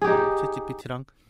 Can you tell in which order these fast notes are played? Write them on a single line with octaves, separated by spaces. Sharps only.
G#4 G4 D#4